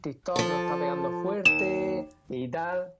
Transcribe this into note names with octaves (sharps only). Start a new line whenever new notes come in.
F3 A4
D#2 E7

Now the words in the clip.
TikTok que lo está pegando fuerte y tal.